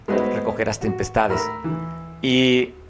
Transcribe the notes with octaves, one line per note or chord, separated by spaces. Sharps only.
G#3 A3 B3 F#4 C5
F#4
A3 A#4 B5 E6
E3